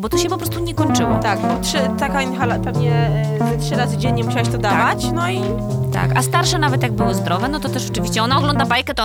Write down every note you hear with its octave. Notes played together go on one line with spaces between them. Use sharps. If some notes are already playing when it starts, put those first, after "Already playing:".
A2 F4
A2
A2 D#4
B3
A#3
A2 A3
A3
F#3 A#3
F#3 A3
F#3
A2
D3
D3
D3 A#3
G3 A3
A#2 A#3
B3
A#2 A#3
G#3 B3
A#2 B3
G#3
C3
C3
C3
A#2
G3 A#3
G3
A#2
F3
A#2
A#3